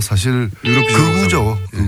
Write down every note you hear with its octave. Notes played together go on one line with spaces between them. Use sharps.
A4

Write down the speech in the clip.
사실 유럽 기준으로 극우죠. 보자면.